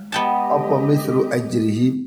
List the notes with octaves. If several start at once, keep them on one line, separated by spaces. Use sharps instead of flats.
G#3 B3 G4 D#5 G5 A5